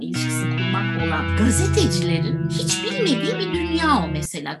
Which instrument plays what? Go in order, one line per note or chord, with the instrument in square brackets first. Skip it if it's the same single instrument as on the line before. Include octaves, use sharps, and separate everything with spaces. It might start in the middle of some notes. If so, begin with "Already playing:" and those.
Already playing: [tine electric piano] B3
[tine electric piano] B2 [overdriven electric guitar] D#3
[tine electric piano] B2
[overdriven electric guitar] E3
[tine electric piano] G3
[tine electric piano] F2 [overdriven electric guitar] E3
[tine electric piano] F2
C#3
F4
D#3
G#3
[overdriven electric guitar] F#3 [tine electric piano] E4
[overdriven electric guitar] G3
[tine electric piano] E3
[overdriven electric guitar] G3
[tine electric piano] A3
[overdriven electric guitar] F#3
[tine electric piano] D#2 [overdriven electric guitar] F3
[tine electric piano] D#2
D3